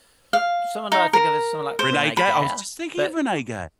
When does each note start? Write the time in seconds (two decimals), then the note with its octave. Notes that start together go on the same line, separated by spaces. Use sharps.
0.33 F5
0.92 D#4
1.13 A#4
1.79 C5
2.17 B5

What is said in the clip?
Someone that I think of as someone like Renee, Renee Geyer. I was just thinking but- of Renee Geyer.